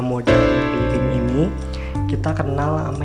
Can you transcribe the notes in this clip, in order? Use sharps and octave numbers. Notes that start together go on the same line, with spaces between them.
D4 E4 A4 C5 C#5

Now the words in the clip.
modern dating ini kita kenal sama